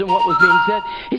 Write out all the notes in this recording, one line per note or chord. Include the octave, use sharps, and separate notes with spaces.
A#5
A#5
E6
F6
A#5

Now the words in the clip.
and what was being said. He